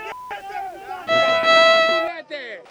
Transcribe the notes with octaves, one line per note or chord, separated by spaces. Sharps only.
E5
E5